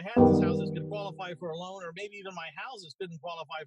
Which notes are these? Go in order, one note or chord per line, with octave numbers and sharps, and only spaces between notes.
F#2 D#3 G3 B3